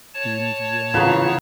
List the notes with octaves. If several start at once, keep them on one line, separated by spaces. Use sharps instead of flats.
C#5 A5
C#3 E3 F3 F#5 A#5